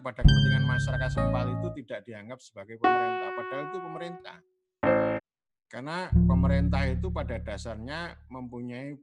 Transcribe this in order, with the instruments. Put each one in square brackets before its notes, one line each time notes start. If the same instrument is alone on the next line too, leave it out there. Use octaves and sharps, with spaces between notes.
[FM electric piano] G#1 C#2 G6 [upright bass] C#3
[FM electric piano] A1 C#4 D#5
[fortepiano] F#4
A1 C5
[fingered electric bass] D1 F3